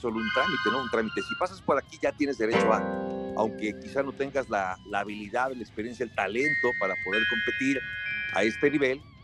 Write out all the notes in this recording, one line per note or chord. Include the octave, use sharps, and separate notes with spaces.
C6 D#6 F#6 G6
F6
F3 G3 A#3 C4 B4 C#5
A#6 C7
F#6 G#6 D#7 G7
D7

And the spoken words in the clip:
solo un trámite, ¿no? Un trámite. Si pasas por aquí ya tienes derecho a, aunque quizá no tengas la, la habilidad, la experiencia, el talento para poder competir a este nivel,